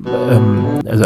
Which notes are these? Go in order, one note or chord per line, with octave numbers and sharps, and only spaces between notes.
B2
D3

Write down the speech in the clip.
Ähm, also